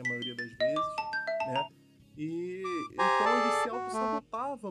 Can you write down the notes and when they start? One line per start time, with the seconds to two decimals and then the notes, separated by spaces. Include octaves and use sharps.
0.05 B6
0.22 G7
0.39 A6
0.60 D#5
0.76 D6
0.98 A5
1.13 G6
1.27 E5
1.40 A5
1.56 A#5
2.65 D6
2.99 G4 C5 G#5 A#5
3.25 G#4 A4 D5 A5
3.72 F#4
3.93 A3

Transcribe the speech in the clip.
a maioria das vezes, né? E então ele se auto-sabotava